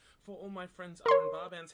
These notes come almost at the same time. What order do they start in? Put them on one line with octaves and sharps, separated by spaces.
A#4 C6 C#5